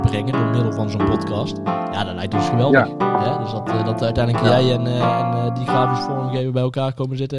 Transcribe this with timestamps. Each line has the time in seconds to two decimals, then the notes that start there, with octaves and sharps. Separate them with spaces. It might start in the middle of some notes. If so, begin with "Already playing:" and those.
Already playing: C#3 F#3 A#3
0.33 E3 G#3 C#4
1.00 G2 E3 A3
1.66 F3 A3 C4 F4
2.33 D3 F3 A#3
3.00 B2 G3 B3
3.66 A2 F3 A3
4.34 A2 E3 A3 C4
5.00 F3 A#3 C#4 F4
5.68 G3 B3 D4